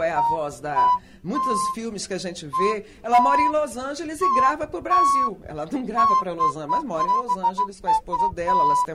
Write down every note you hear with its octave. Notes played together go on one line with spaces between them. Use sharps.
A#5
B5
C6
C6
B5
C#6
C6
C#6
C#6
C6
C6
B5
C6
B5
C6
B5
A#5
B5
A5
B5
A#5
B5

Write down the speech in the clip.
é a voz da muitos filmes que a gente vê. Ela mora em Los Angeles e grava para o Brasil. Ela não grava para Los Angeles, mas mora em Los Angeles com a esposa dela. Elas têm